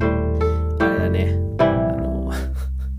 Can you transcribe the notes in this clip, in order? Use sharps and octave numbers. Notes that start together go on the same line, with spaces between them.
A2 G3 C5
A4
A2 G3 G4
C3 E3 G3 E4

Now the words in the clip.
あれだね。あの